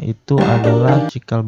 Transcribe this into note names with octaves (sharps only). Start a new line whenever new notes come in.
C2 G3 G#3
D4 F#4 G4 A#4
D#3 E3 D4 F5 G#5